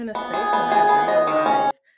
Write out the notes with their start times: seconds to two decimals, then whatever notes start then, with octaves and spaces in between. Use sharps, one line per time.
0.15 B3
0.33 G#4
0.53 B3
0.72 G#4
0.89 B3
1.08 D#5
1.27 D#3
1.46 C#4